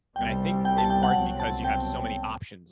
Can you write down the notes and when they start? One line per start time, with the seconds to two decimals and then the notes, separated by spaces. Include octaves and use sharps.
0.16 C2 B2 G3 C4 G5
0.65 G5
0.78 A5
0.90 G5
1.03 F#5
1.16 C2 B2 F#3 C4
1.40 A5
1.64 G5